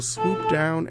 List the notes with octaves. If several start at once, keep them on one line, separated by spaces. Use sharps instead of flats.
A4